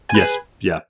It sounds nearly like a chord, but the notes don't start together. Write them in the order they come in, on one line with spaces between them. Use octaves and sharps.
G#5 B4 G#4